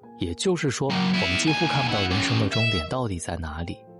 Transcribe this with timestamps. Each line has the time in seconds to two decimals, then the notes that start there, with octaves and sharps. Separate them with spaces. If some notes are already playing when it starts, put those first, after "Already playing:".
0.90 F#3 A#3
1.14 B3 E4
1.47 D#2 G#5
1.88 E4 F#5
2.11 C#4 G4
2.53 E5